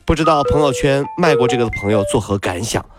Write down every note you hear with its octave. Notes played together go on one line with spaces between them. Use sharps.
D#6
B4
A5
A#4
F#5
C7
D5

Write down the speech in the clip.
不知道朋友圈卖过这个的朋友作何感想？